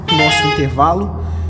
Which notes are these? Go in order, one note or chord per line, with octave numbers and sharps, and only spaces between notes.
A4
F5
G#4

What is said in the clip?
Nosso intervalo.